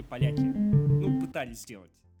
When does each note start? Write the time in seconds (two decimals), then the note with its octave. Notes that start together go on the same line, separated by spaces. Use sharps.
0.21 D3
0.38 C4
0.55 G#3
0.73 D3
0.90 D3
1.07 C4